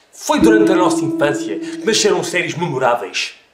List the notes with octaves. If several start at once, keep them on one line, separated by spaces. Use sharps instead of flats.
D#4 E4